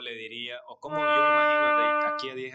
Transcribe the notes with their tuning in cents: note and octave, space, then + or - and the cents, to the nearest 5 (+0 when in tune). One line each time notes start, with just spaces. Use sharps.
D4 +30